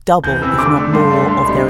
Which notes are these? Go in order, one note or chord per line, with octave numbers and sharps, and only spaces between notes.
E2 G6
C3 E3 E6
D3 D6
A3 D4
G2 C6
D3 A3 D4
C2 C6
B2 G3 D4 G4 B5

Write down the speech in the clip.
double, if not more, of their